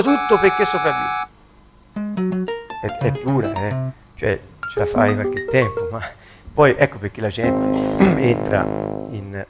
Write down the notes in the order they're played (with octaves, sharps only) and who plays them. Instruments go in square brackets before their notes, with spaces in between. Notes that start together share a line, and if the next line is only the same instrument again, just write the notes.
[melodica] F#5 G#5 D6 E6
[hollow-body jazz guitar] G#3
F#3
F#3
A#4
A5
F5
C#3
G#4
C#3
E4
A#5
C3
[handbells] F6
G#4
B3
D#6
G4
A#6
A#4
C#6
A#4
[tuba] G#1 [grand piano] C4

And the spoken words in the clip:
tutto perché sopravvivo è, è dura, eh? cioè ce la fai qualche tempo, ma poi ecco perché la gente entra in